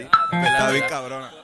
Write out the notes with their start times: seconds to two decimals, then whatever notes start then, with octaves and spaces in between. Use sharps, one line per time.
0.13 E6
0.32 F3
0.46 G#5
0.59 G#3
0.72 C5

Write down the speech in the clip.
Ah, es está verdad, bien verdad. cabrona.